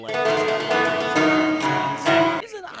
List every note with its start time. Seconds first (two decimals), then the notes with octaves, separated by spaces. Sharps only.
0.08 A3
0.14 B3
0.25 G#2 D#3 F#3 A3
0.37 G#3
0.48 A3
0.60 A3
0.70 F#2 E3 B3
0.85 A3
1.00 B3
1.15 F#2 D#3 F#3 D#4
1.60 F#2 C#3 F#3
2.06 G#2 D#3 F#3 E4